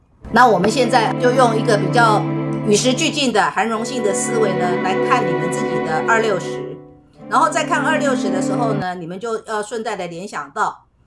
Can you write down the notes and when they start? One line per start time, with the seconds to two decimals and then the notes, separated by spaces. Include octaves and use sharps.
0.25 D3 A3 C4 E4
3.71 D3 A3 C4 F#4 B4
7.18 D3 A3 C4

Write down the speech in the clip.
那我们现在就用一个比较与时俱进的含容性的思维呢，来看你们自己的二六十，然后再看二六十的时候呢，你们就要顺带的联想到。